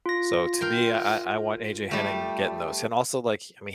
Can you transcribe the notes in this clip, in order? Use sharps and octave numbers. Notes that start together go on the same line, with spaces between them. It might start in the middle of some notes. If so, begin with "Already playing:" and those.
F4 A#6
A#4 G5 C6
G3 A3